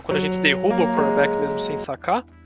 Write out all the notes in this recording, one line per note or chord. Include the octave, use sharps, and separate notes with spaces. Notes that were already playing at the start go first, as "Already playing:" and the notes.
F#3
A#3
G#3